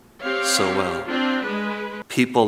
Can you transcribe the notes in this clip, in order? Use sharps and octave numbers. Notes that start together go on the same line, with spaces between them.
C4 G4 C#5 F5
C4 D4 F4
G#3 B4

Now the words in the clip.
so well. People